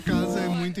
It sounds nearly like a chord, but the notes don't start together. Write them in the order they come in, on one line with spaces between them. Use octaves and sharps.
F3 D4 A#3